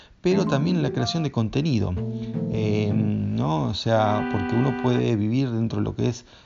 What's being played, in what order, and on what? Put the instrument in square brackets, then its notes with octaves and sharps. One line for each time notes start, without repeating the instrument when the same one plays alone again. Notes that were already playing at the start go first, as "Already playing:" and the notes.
[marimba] E3 G#3 A3 [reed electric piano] C#4 D4 G#4
[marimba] C6
[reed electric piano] B3 D4 E4
F#4 G4
F5 D6
[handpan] A#2 A3
D#3 F3 A3
C3 D#3
[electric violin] B3 G4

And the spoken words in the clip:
pero también la creación de contenido, eh, ¿no? O sea, porque uno puede vivir dentro de lo que es